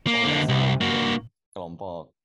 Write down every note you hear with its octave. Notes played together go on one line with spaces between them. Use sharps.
A#3
D3 A#3
C2
A#3 F#4